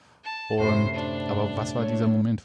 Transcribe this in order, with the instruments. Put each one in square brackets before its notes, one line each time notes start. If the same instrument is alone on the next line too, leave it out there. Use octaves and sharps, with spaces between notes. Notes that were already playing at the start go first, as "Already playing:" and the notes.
[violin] A5
[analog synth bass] F#2 [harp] A2 C3 [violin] C5 C7
[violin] D4
[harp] A3 C#5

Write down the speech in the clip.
Und, aber was war dieser Moment?